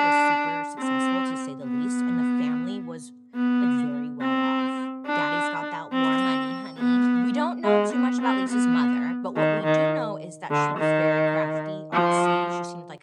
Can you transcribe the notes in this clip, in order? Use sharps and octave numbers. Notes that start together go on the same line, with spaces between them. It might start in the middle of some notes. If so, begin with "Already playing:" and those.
Already playing: D4
C4
B3
B3
C4
D4
C4
B3
G#3
B3
C4
B3
D#3
D#3
D3
D#3
F3